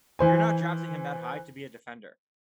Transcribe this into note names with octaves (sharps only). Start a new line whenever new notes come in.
E3 C5 G#5